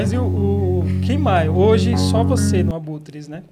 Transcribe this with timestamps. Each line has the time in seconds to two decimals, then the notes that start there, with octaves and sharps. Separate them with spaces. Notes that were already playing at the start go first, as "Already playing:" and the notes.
Already playing: F#2 F#3
0.14 F#2
0.37 C#3
0.58 F#2
0.81 F#3
1.03 F#2
1.26 C#3
1.48 F#2
1.70 F#3
1.93 F#2
2.16 C#3
2.37 G#3